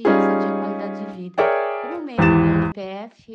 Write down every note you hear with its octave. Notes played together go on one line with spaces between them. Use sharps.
G3 C#4 D#4 F4 G#4
G#4 A#4 C#5 D5 E5 G5
G#1 E2 E3 G4 A6 E7